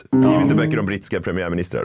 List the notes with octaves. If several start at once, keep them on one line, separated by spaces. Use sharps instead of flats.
C3
D#4
C#3
D#3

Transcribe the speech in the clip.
Skriv Ja. inte böcker om brittiska premiärministrar.